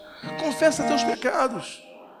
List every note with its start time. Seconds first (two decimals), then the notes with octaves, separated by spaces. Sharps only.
0.23 D#3
0.77 D#3 A#3 D#4 F5 G5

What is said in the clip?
Confessa teus pecados.